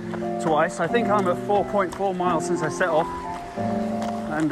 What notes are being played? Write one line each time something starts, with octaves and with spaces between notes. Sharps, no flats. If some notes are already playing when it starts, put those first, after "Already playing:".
Already playing: A2 F3
D5 F5
B2 G3 D5 F5
E5 G5
C3 F3 F5 A5
A5 C6
G5 B5
F5 A5
A2 G3 D5 F5
D5 F5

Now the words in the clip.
twice, I think I'm at 4.4 miles since I set off. And